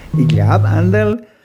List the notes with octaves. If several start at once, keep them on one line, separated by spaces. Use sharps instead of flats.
D#3
G#2